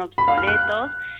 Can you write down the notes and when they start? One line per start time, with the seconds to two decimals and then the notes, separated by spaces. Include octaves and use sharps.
0.18 B5
0.28 F5
0.38 F6
0.47 F#6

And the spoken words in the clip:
obsoletos.